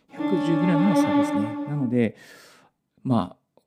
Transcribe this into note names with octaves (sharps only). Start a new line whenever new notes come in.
C#4 D4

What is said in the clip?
110g の差ですね。なので、ま